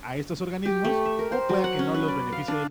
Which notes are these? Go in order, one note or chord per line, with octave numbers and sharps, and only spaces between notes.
G4
A3
E5
A#4
C5
F#3
F#5
C#4
B4
D5
F5
D4